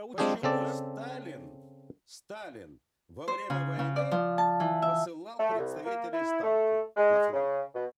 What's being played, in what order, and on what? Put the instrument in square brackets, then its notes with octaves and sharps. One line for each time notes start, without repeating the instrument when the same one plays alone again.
[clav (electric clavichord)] G#3 C4 D4 F4 G4 G#4
C#3 C4 A4 D5
[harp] C5
C#3
C#3
D5
F3
A5
E3
E5
[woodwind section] A3
C2
A#3
E4
A3
G#3
C#3
B2